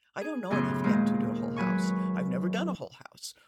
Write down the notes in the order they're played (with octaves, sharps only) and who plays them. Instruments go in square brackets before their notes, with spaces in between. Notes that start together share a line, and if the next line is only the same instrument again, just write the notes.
[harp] G#4
F#2 A2 C#3 B3 G#4 C6
D#2 A#2 G#3 C5
F#3 B4 G#5 C#6